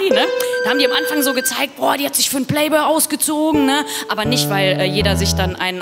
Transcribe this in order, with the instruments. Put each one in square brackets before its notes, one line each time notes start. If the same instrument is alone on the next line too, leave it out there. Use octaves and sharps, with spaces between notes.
[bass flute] B4 [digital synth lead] C5
[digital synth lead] G6
[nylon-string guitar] A4
D3
E2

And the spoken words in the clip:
die, ne? Da haben die am Anfang so gezeigt, boah, die hat sich für einen Playboy ausgezogen, ne? Aber nicht, weil äh, jeder sich dann einen